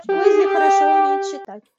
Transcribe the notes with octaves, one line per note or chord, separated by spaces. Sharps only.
G4
G#4
G4